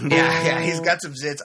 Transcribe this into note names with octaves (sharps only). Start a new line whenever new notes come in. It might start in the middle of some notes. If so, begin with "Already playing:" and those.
E3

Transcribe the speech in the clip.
Yeah, yeah, he's got some zits.